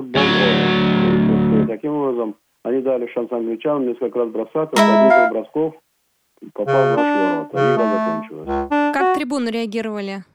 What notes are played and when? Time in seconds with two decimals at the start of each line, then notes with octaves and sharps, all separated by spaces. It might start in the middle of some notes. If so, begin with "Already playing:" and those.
0.15 D2 F#3
4.76 G#3 E4 E5 A#5
5.10 F5
6.67 C#3
6.97 D4
7.55 C#3
7.77 A3
8.46 C#2
8.71 D4
9.00 F#4